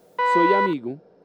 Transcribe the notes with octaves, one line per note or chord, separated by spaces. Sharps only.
B4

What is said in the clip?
soy amigo